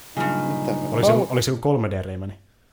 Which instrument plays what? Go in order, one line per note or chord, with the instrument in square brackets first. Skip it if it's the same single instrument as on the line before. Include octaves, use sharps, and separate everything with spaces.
[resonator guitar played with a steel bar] G2 A#2 [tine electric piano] C#3 F#3 G3 [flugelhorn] D#4 [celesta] G#5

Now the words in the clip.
mitä? Oliko se, oliko se joku 3D Raymani?